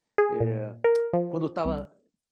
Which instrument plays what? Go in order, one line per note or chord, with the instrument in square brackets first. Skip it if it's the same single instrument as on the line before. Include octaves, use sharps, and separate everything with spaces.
[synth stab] G#4
A#2
A#4
F3
C2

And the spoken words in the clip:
é, quando eu estava